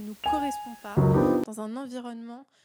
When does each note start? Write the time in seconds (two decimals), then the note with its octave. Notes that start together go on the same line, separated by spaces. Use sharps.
0.24 G#5 F7
0.97 C#2 F#2 F#3
1.14 F3 B3 C4 D4 D#4 G4